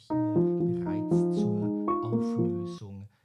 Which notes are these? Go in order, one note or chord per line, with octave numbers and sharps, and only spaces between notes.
D#4
F3
F3
D#4
F3
G#3
D#4
F4 C#6
A#3
F3